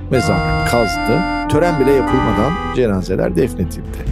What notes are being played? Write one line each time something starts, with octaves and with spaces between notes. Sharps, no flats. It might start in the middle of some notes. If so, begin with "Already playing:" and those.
D#3 F5
D4
F5
G4 G#4 B5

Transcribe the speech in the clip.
Mezarları kazdı. Tören bile yapılmadan cenazeler defnedildi.